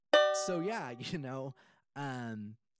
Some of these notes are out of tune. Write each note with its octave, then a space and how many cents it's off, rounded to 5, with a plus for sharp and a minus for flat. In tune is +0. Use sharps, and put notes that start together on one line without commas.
G4 -45 D5 +25